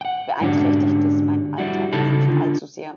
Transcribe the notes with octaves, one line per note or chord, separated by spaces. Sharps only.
F#5 G5
G#2 D3 C#4 D4 F#4 G4
G3 E4 F#4
C#3 D#4 A4 A5 B5
D3 F4